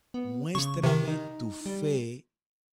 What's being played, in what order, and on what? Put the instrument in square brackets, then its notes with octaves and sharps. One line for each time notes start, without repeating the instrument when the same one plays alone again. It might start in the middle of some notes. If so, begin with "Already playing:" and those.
[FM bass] B3
[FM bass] C#3 [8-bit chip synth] C#6
[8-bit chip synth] C3 D#3
[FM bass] D#4
G3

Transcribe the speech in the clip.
muéstrame tu fe